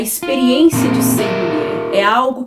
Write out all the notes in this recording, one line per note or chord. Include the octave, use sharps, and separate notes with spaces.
F4
A#2 D#3 A#3 C4
F4 G4 A#4 E5